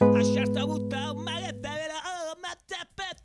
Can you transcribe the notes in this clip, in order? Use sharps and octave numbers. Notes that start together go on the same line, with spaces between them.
G#2 G#3 B3 B4